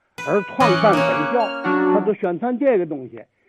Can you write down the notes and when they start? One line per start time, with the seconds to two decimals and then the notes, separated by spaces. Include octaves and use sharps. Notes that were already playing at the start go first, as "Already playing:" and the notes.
0.18 B4
0.60 E3 C#4 D#5 D6 F#6 C#7
0.93 A#3 C#4
1.40 F6
1.64 F#3 D4 F#4